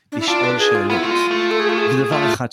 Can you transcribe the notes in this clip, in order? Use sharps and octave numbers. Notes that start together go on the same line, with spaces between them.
D4
E4
D4 F4
B4
G#4
F4
B3 F4
E4
A3 F4
G#3
A3
A4
G#4
F4
G#4
A3 F4